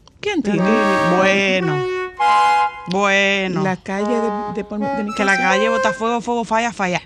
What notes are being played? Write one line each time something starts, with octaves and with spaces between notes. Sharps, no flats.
D#4 G4 C#5
F#4
B4 F5 G#5 C6
G#3
C#4
E6
G5
C5